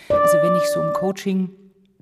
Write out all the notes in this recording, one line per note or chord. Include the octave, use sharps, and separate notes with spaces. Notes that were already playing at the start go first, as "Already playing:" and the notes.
D5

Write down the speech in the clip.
Also wenn ich so im Coaching